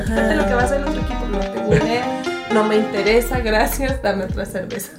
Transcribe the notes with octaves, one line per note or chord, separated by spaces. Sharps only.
G3
G3
G3
D#4
B3
G3
G3
D#4
C4
F4
G#4
C4
F4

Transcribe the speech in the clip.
y fíjate lo que va a hacer el otro equipo. No tengo idea, no me interesa, gracias, dame otra cerveza.